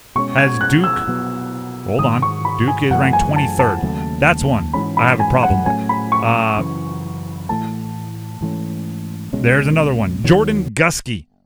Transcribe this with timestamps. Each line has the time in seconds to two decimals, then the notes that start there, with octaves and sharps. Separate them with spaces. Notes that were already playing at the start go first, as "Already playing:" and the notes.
0.15 B2 G#3 C#4 C#6
0.38 G#6
0.61 F#6
0.84 E6
1.07 B2 F#3 B3
1.99 G#2 D#3 G#3 D#6
2.22 C#6
2.45 B5
2.68 G#5
2.90 F#2 E3 A3 F#5
3.13 G#5
3.36 A5
3.59 A5
3.82 D#2 C#3 F#3 A3
4.73 G#2 E3 G#3 C#4 B5
4.97 B5
5.20 G#5
5.43 F#5
5.66 A2 F#3 A3 C#4 G#5
5.89 B5
6.12 C#6
6.57 F#2 C#3 E3
7.49 A2 E3 A3 A5
8.41 G#2 E3 A3 C#4
9.33 C#2 B2 G#3 C#4
10.24 D#2 D#3 F#3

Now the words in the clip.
Has Duke, hold on, Duke is ranked 23rd. That's one I have a problem with. Uh, there's another one. Jordan Guskey